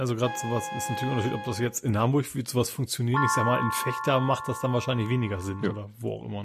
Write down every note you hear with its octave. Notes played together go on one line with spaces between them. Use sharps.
C5 G#5
A5 C6 C#6 F6 A6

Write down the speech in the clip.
Also gerade sowas ist natürlich ein Unterschied, ob das jetzt in Hamburg wird sowas funktionieren. Ich sag mal, in Fechter macht das dann wahrscheinlich weniger Sinn ja. oder wo auch immer.